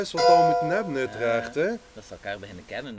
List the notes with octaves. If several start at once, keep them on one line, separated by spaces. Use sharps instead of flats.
B4 F5